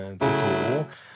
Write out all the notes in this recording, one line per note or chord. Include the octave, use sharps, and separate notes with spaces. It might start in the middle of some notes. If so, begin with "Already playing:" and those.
C#3 F#3 A3 E4